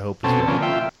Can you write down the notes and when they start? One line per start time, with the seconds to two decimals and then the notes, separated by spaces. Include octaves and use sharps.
0.24 B2 C4 C#4 A4 A5
0.48 D3 F3 A#3 C#4
0.62 F4 E5 G5